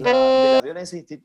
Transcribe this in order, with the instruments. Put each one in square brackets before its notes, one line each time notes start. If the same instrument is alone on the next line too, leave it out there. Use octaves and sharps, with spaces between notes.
[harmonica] B3
C4